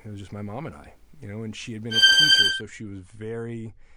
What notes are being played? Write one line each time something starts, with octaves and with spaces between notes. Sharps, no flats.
G6